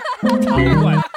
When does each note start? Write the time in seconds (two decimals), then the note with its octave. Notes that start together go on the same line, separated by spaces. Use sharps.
0.23 G#3 A3 B3 C5
0.55 C2 C3 C#4 F#4 B6 C7
0.72 D#3 G3